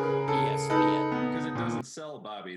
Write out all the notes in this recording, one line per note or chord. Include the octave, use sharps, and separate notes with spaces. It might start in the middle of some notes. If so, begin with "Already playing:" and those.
Already playing: C#3 G#4 A#4 B4
C#3 A4
D#4 A4 B4
B3
A#2